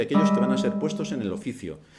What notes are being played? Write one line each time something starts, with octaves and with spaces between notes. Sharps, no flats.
G3 G#3 D#5 B5 D6 E6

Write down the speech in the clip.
aquellos que van a ser puestos en el oficio.